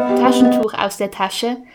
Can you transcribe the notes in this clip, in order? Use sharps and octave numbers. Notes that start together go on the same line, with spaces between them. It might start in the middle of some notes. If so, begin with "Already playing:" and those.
Already playing: B3 B4 D#5
G4
B3
B3 D#5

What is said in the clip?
Taschentuch aus der Tasche,